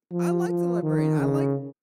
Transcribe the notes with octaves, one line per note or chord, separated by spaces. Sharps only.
F3
F3
D#3
C#3